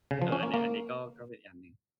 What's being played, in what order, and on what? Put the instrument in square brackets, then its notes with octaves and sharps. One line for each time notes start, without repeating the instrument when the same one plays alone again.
[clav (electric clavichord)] C#3
F3
C#4
A#3
A#3